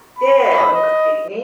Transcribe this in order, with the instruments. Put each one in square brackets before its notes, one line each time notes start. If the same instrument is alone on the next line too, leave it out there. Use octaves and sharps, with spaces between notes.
[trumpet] B5
D#5